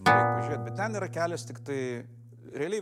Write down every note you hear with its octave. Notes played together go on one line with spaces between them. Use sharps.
A#2 B3